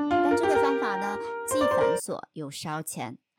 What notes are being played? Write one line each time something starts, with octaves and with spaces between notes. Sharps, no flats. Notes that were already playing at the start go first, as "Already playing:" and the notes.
Already playing: D4
F4
A#4
G4
A#4
C5
D5
C5
A#4